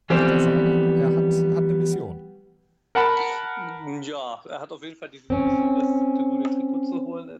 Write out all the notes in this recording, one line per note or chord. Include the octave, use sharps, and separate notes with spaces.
E3 F3 G3 A3 B3 C4
A#4 F#5 A5 B5
C4 C#4